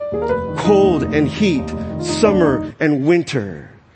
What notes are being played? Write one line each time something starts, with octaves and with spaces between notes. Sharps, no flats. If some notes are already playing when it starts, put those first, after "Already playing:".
Already playing: D5
D#2 G#4
A#4
F1 B4
D#3
F1 D#4
D#2
F1
D#3
F1
D#2
F1
D#3
F4
F1 D#4
D#2 D4
F1 D#4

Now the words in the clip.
cold and heat, summer and winter